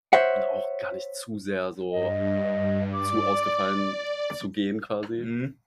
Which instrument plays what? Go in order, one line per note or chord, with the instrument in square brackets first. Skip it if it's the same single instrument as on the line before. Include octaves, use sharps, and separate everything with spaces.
[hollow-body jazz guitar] C5 C#5 E5 F#5
[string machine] G2 [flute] D#5
[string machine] D5 [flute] D6